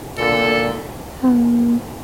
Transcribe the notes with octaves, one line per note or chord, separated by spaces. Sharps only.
A#2 D3 A4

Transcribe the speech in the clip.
um,